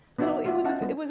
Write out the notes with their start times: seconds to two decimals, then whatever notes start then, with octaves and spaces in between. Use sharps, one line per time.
0.19 B3 D4 D#4 F#4 D5 E5
0.45 A3 F4 F#4 D5 E5
0.64 C#4 E4 D#5 F5 F#5 A5
0.81 G3 B3 E4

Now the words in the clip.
so it was a it was